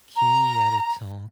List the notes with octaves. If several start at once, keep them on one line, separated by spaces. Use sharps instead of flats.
A#5